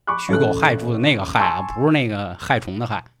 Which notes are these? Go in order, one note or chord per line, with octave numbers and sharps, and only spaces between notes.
B5 C#6 D6 F#6
A1 A4 F#6
G#5 A5 C6 C#6 E6